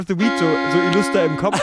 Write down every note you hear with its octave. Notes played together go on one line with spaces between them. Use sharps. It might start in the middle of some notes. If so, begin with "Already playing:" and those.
C#4 F4